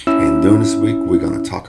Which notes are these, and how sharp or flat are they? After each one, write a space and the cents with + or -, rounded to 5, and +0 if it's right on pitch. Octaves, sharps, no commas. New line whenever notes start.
C#4 +5 E4 +0 E6 +0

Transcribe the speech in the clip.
And during this week, we're going to talk